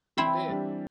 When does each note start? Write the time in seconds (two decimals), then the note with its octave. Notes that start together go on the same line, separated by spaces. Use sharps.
0.17 E3 C4 E4
0.48 G3 D4 G4